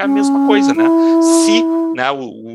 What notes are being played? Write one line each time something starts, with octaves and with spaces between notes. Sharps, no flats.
C#4
E4